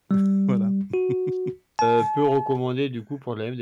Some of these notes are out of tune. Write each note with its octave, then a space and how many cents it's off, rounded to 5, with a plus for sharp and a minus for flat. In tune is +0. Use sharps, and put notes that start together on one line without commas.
G3 -5
F#4 -5
A5 -40